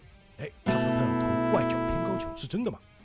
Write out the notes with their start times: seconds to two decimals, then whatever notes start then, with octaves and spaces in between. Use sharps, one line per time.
0.66 B2 A3 E4